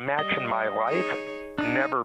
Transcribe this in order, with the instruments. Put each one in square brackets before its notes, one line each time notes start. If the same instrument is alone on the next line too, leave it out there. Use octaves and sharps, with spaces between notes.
[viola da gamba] G3 [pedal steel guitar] D#5
[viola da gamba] D#4 G#4 C#5
[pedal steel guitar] D4 [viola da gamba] D#4